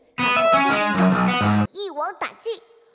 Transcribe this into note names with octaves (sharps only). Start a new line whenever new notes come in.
B3
E5
C#4
G#3
F#2
B1
B3
G#2